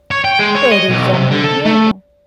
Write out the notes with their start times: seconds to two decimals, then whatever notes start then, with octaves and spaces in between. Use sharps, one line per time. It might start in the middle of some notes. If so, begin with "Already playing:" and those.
0.11 C#5
0.25 G5
0.39 G#3
0.55 C#5
0.72 D#5
0.89 B1
1.13 C3
1.31 D3
1.44 A4
1.66 A3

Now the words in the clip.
Eres ya muy viejo